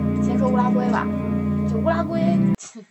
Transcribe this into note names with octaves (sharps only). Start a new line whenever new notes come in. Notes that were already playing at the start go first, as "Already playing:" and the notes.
Already playing: F2 D3 G#3
D2 C3 E3 G3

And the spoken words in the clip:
先说乌拉圭吧。嗯就乌拉圭